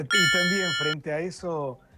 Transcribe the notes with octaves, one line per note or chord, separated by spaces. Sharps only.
F6 A6 C#7 F#7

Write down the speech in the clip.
y también frente a eso,